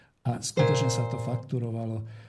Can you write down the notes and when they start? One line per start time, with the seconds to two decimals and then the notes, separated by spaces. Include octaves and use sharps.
0.57 A#2 C5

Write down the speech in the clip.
a skutočne sa to fakturovalo e,